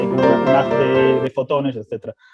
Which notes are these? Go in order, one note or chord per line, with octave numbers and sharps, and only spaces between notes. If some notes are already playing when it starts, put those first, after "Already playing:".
Already playing: G3 A#3
A#2
C5
A#4 D5
A#2
A#2 C5 E5
A#2
A#4 D5
A#3
A4 C5
A#3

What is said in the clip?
un haz de, fotones, etc.